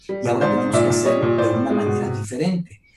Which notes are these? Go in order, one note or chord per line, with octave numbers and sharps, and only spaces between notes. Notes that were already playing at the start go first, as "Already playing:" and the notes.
G3
A#2
G#2 C5 D5
G#2
A#2 D5 E5
A#2
G3 C#5 D#5
A#2
A2 C5 D5
A2
G#3
B2
C3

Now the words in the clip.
y ahora tenemos que hacerlo de una manera diferente.